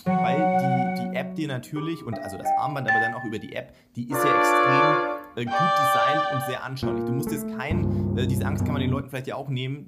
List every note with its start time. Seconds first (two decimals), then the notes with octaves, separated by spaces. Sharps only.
0.06 F#3 F#5
1.76 G#4 B5
2.12 D4 E5 F5
2.43 D#5 G5
2.66 B5
2.88 G5 C6 A6
4.12 D4 F4 A4 B4 C#5 D5
5.48 D5 G5
6.83 A#2
7.27 A3
7.71 C#2 G2 A#2
8.59 F#2 B2